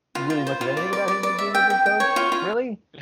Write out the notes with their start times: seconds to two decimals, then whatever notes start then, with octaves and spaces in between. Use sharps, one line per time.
0.15 F4
0.30 F4
0.47 C5
0.61 F4
0.77 D5
0.93 D5
1.08 D5
1.23 D5
1.39 E5
1.55 G5
1.70 G5
1.86 G5
2.00 C#5
2.16 F4
2.32 F4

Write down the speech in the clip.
really much of anything about him being a good coach. Really?